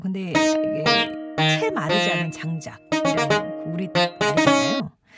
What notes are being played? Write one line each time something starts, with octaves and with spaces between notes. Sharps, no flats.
D#4
A#3
D#3
F3
D#4
C#4
A#3
G#3
F3
G#3
D#4
C#4